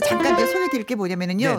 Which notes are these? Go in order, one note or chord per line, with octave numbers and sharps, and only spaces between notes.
D5
F4
E4
F4
C5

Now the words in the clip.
잠깐 이제 소개해 드릴 게 뭐냐면은요.